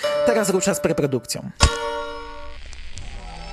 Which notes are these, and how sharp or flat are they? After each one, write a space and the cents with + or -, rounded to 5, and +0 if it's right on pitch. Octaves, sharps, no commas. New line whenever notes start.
D3 +5 D5 +0
D4 -15 A#4 +0 C#6 +10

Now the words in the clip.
teraz rusza z preprodukcją.